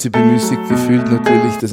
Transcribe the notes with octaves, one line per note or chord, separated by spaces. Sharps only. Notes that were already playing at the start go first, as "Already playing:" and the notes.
A3 A4
F#3
B2
A3
A3 G#4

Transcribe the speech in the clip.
sich bemüßigt gefühlt, natürlich das